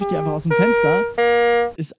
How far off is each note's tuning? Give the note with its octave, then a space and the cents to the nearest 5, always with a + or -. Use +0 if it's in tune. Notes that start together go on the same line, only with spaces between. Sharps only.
G4 +35
A#4 +20
A#3 +25